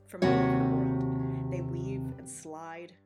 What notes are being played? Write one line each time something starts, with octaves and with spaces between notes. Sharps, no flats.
D#2 C3 C4 F#4 C#5